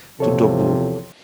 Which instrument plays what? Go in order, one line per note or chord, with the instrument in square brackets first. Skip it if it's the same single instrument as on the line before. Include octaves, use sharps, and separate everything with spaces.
[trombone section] E2 C3 F3 [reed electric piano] A4 C#5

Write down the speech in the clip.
tu dobu.